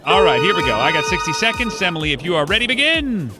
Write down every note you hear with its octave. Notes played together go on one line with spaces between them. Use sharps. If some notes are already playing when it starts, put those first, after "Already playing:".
A4 A#5 D#6 F#6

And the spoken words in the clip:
All right, here we go. I got 60 seconds. Emily, if you are ready, begin.